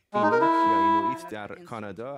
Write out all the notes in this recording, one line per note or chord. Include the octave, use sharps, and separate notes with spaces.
G#3
D#4
A#4
E4